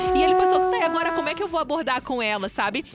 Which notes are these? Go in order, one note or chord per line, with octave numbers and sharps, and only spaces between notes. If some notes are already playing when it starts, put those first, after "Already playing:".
Already playing: F#4
E4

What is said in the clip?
E ele pensou, tá, e agora como é que eu vou abordar com ela, sabe?